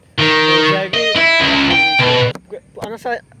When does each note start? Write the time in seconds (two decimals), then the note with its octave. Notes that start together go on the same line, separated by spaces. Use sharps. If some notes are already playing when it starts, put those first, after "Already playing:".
0.19 D#3
0.94 D#5
1.16 E4
1.40 C#2
1.71 G5
1.99 B2